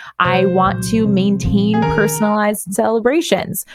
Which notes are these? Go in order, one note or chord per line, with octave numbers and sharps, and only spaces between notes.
C3 F3 G#3 C5
C2 A#2 F#3
C3 F3 G#3 C4
A#2 F3 C4
G#4
D#3 A#3 C#4 A#4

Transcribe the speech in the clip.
I want to maintain personalized celebrations.